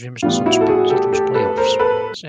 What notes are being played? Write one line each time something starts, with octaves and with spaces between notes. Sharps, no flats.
A2 E3 G3 B3 F4
E4 F#4
A4
F#4 G#4
G4 A4
G4 A4
A4 B4
A#4 C5
A4 B4